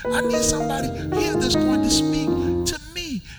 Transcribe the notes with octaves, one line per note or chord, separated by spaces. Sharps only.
D#2 B4
A#3
D#5
D#3
A#3 F5
F1
D#3
F#4
D#3 G#4
G#2 F4
G#2 D#4
C#4
D#3
C#4
F2 F4
F3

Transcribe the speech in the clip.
I need somebody here that's going to speak to me